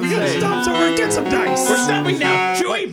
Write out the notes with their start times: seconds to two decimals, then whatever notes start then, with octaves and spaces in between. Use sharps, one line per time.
0.02 F3
0.21 C#3
0.35 F3
0.51 B3
0.74 E3
1.05 G#2
1.25 F#3
1.47 C4
1.65 B3
1.85 D3
2.05 C#3
2.23 F#3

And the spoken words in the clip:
we gotta stop somewhere. and Get some dice. We're stopping now, Chewie.